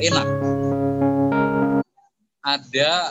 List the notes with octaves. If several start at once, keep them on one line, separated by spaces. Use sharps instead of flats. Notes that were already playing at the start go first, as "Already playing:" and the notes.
Already playing: G#2
C#3 C#5
C#3
C#3
C#4
G#3 A#4
C#3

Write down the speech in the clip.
enak. Ada